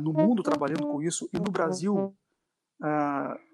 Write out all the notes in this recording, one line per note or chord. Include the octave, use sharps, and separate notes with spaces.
D#4
D4
D4
G#3
F#3
G3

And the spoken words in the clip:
no mundo trabalhando com isso, e no Brasil uh,